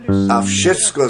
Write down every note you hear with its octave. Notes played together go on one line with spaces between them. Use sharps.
G2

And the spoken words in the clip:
a všecko